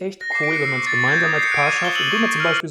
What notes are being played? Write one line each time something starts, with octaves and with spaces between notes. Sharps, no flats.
F#6 A#6
C7
D6
D7
F#6 C#7
E6 C7
C#6
A6
C#6
G6 G#6
D#6
G6 C7
C#7
F#6 D7
D#7
D6
F7
F#6 G7
E6 F#7
C#6
C#6
F6